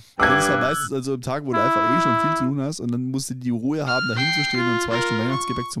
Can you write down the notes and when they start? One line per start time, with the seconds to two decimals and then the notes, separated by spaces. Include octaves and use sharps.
0.20 G2 G5 D6 E6 F#6 G#6
1.53 E4
3.87 F6
4.16 G5 C7
4.57 F4
4.90 F4 A#4
5.31 C#6